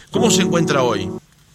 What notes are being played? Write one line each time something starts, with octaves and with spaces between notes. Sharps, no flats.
A1 A2 F#3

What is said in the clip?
¿Cómo se encuentra hoy?